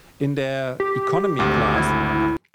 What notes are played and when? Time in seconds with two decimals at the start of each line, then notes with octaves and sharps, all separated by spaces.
0.80 G4
1.39 G#1 D2
1.76 E4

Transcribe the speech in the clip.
in der Economy Class